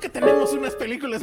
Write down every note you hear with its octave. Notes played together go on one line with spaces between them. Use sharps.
G#4 A4 C#5 D5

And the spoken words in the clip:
que tenemos unas películas